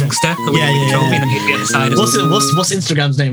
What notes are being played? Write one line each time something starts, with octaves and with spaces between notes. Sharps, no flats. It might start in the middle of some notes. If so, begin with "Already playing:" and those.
A#5
C#6
A#2 B5
B5
A#5
G#2 B5
G#5
A#5
G#5
G#2 A#5
B5
D#6
A#2 G6
E6
D#6
C#3